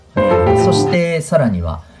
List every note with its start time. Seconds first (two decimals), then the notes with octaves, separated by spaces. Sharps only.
0.17 G2 C5
0.31 F3 A4
0.46 A2 G4
0.60 F3
0.74 D3